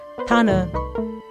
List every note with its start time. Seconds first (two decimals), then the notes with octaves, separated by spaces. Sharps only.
0.18 B3 B4 C5
0.31 F4 A4 B4 C5 D5
0.49 C#2 A2 D#3 E3 F#3 A3
0.74 C2 D#4 B4 B5 C#6
0.95 A3 A#4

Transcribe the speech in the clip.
他呢，